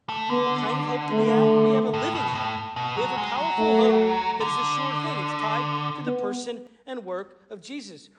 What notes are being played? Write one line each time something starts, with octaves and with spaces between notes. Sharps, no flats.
A3
D3 B3
A3
A2
B2
A2
B2
F#3
G#3
F#3
A3
D3
B3